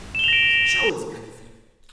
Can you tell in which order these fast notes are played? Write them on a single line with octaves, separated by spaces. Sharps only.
E7 G7 F7 A#6 D7